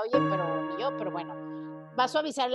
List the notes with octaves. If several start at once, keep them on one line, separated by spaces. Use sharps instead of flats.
D#3 C#5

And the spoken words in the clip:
oye, pero ni yo, pero bueno, va a suavizar el